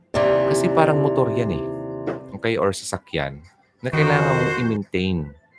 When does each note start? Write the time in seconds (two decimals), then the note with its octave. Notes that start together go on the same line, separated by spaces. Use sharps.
0.14 D#2 C3 E3 D5
3.93 F2 D#3 F#4 C5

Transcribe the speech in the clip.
kasi parang motor yan eh. Okay? Or sasakyan na kailangan mong i-maintain.